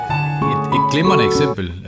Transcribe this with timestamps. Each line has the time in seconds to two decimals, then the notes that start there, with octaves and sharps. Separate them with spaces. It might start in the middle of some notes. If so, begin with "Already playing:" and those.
Already playing: F#5 G#5
0.09 D3 A5
0.41 A3 C#4 G#4 C#6
0.72 C#4 B5
1.04 F#4 A4 C#6
1.35 C#4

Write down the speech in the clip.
et, et glimrende eksempel.